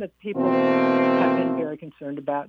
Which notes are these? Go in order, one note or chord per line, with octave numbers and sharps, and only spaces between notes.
B2 E3 A3 A#3 C4